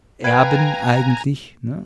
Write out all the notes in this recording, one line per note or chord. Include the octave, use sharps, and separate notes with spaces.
B4 F5 G5 G#5 A#5 G#6 D7